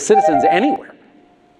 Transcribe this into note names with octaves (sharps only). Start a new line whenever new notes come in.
G5
D#5
F5
G5